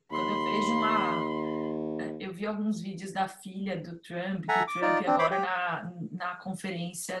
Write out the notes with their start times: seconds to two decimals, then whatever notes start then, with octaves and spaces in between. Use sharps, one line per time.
0.11 D#2 B5 C6
4.49 A4 E5 F#5 G#5 A#5
4.67 D6
4.82 D#4 F4 D5
5.07 C4 D4
5.19 C5 C#5 B5 D6
5.31 G4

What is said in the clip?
Quando eu vejo uma, é, eu vi alguns vídeos da filha do Trump, do Trump agora na, na conferência